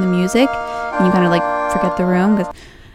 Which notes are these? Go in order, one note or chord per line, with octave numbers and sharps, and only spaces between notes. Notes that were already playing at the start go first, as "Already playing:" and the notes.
Already playing: A#3 D#4 F5
F5
F5
A#3 D4 F4 G5
F5
D#5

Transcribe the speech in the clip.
the music and you kind of like forget the room because.